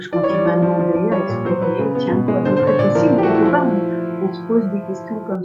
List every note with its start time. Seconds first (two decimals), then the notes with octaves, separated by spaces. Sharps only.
0.12 E3 D5
0.24 C#5
0.29 G3 D5
0.45 F3
0.62 F3
0.79 F3
0.95 F3
1.12 G3 C#5
1.29 A#2
1.45 F#3 C5
1.61 F#3 B4
1.79 C#3
1.95 B3
2.12 B2
2.28 G#3
2.45 D3 C5
2.57 C5
2.62 D3
2.67 C#5
2.78 A#2 D5
2.95 F3 A#4
3.12 E3
3.18 G4
3.23 A3 F#4
3.34 E4
3.44 F3 E4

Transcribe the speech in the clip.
je continue à demander, à explorer. Tiens, quoi d'autre est possible? Quelque part, on, se pose des questions comme